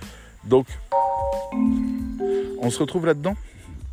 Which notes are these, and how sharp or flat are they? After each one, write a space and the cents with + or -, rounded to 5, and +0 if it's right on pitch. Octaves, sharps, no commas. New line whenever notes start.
C#5 +0 G5 +0 A#5 +0
A3 +10 C4 +0
G4 +0 F#5 +0